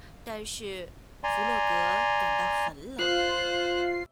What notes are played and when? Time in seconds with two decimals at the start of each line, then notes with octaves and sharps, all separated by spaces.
1.24 D5 G#5 A#5 C6
2.99 F4 C5 F#6 C7